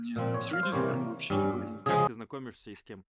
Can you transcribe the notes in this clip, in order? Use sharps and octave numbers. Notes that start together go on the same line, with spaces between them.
A#2 F3 C4
C#5
F5
C5
C3 E3 G3 A#3 C#5
G2 G3 C#4
C#3 F3 G#3 G#4